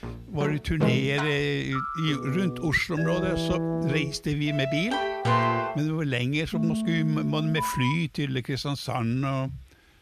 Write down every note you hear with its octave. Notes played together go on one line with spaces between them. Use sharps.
A#1
F#3 A3
G2 B2 D#3 E3 G#3
E5 F#5 A#5 C6 F#6 A#6
D6 E6 F6
B2 G#4 D6
E3 G4 D5 G#6
G#4
E5
A3 G4 G5 B5
A#2 A3 G4 B4 C5 C6
A3
A3
B5